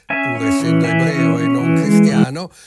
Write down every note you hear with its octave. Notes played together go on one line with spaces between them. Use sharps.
C#4 E5 G#5
C#4
E3
E3 E5 G#5
C#4
C#4
E3
G#3
E3